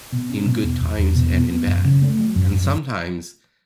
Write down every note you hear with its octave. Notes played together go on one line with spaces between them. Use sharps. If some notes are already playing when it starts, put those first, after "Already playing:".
B2
C#4
B2
E2
E2
E2
B2
B3
B3
F#2
C#3
A3
F#3
F#2
F#2